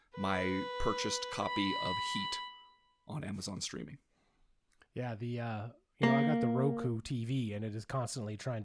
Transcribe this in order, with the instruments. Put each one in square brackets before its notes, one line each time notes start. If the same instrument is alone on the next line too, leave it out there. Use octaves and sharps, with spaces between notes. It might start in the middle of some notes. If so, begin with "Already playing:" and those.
[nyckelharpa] B4
B5
[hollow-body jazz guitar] A#3